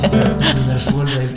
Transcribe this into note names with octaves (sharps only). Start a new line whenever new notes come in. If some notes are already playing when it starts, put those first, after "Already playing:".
Already playing: D2
G3 A3